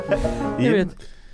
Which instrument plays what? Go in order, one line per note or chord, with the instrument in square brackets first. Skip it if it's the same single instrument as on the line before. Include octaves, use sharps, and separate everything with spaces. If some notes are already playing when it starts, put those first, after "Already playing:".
Already playing: [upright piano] B4 C#5
[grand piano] A#3 C#4
[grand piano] A#2 [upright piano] D#5
[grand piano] G#3 C#4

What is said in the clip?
Jeg Jim, vet.